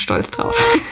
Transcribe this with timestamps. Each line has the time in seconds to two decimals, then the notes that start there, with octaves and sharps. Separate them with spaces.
0.34 A#4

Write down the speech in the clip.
stolz drauf.